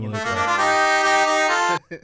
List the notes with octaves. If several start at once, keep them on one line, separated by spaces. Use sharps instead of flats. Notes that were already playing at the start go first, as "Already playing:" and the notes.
A3
A#3
A#3 D4
D4 F4
D#4 G4
D#4 G4
D#4 G4
F4 A4